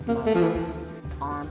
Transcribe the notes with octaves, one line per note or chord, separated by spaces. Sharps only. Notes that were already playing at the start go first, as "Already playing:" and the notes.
A#3
A3
F3
E3